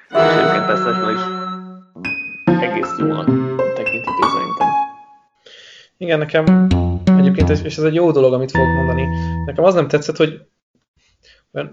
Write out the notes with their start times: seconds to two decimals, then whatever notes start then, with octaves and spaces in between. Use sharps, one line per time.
0.15 D#3 E3 F#4 G#4 E5 F#5 E6
0.51 F#3
2.05 D#7
2.47 F3
2.83 E6
3.00 D#3
3.27 C3
3.59 C5
3.86 E7
4.07 B5
4.22 C#6
4.61 G#5
6.47 F#3
6.71 F2
7.07 F#3
7.40 F2
8.54 E2 E3 A#5 A6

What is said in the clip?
és egyébként Pesztesben is egész jónak tekinthető szerintem. Igen, nekem egyébként, és ez egy jó dolog, amit fogok mondani, nekem az nem tetszett, hogy